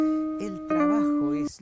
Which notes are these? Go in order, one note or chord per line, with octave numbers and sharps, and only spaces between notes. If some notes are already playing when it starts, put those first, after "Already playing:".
Already playing: D#4
D#4
D4